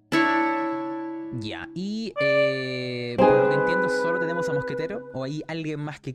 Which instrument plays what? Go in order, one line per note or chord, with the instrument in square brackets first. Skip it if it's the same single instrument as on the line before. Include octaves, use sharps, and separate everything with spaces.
[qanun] D4 E4 C#5
[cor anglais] D5
[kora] C4 D#4 G#4 [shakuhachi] B4